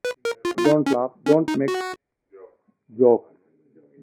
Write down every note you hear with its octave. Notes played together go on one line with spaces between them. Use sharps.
B4
A#4
F4
F4
D#4
C#4
C#4
D#4
F#4